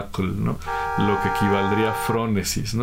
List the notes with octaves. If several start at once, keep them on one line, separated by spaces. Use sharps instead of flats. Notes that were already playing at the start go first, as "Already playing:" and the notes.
G4 A#4 G#5